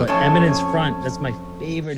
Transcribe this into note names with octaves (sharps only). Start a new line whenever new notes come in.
F2 A3 C#4 C#5 A5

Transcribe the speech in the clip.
But Eminence Front, that's my favorite